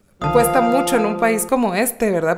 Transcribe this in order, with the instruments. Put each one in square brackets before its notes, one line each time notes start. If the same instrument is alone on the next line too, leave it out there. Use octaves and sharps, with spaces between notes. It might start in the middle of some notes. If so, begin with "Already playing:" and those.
[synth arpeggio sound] B1 D3 D#3 [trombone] F3 [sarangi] F5 [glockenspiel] A5 D#6